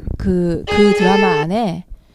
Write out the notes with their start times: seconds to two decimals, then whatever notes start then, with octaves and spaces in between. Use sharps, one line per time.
0.68 G#4
0.99 A4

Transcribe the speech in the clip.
그, 그 드라마 안에